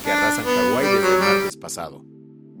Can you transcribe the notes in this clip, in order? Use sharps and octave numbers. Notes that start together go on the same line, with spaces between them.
D4
B3
G3
F#3
G3